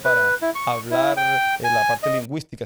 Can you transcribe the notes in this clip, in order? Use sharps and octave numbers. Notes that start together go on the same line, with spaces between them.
B4
E4
C#6
E4
G5
G#5
D#5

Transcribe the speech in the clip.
para hablar, eh, la parte lingüística,